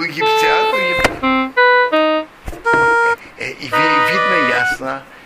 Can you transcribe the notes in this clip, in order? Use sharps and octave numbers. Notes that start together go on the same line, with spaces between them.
A4
C5
C4
B4
D#4
A#4
D#4 B4 D#5 B5
D5
F#5